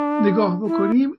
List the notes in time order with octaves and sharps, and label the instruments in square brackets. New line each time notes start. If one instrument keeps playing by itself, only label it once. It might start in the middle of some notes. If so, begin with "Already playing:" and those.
Already playing: [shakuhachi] D4
E4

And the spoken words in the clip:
نگاه بکنیم.